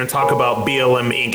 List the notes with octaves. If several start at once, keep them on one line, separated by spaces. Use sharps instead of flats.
A#4 C#5 G#5 B5